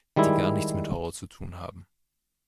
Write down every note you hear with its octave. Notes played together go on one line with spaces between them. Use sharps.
D#3 G3 G#3 E4